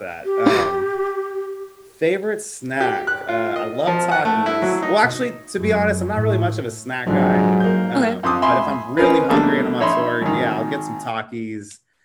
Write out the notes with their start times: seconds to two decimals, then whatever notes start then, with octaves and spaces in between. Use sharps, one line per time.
0.25 G4
2.80 G4
3.07 F#6
3.28 F4
3.56 D#5
3.87 F3
4.12 F#5
4.25 A3
4.46 E4
4.62 F#3
4.82 D#4
5.58 F#2
6.12 A2
7.07 A#1 G#2 D3 F#3
7.60 A#3 G6
8.23 F2 C6 D6 D#6
8.42 E5 G#5 B5 C6
8.97 C4 C#4 D#4 A#4 B4
9.30 B2 D3 G3 A3 A#3
9.80 D#4 C#5 E5 B5 C6
10.21 G#1 D#3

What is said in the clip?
that. Um, favorite snack? Uh, I love Takis. Well, actually, to be honest, I'm not really much of a snack guy. Um, Okay. But if I'm really hungry and I'm on tour, yeah, I'll get some Takis.